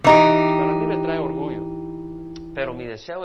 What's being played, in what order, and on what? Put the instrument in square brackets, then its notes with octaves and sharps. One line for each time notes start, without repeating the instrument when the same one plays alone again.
[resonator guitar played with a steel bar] E3 D#4 G4